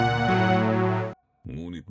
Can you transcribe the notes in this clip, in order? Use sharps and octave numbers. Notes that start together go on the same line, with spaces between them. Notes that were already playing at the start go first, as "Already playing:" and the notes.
Already playing: A#2 F#5
A2 F#3